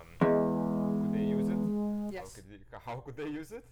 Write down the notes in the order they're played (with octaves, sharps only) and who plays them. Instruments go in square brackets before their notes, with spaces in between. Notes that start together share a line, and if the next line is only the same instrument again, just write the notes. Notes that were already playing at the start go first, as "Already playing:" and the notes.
[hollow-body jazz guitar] E2 [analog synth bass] G#3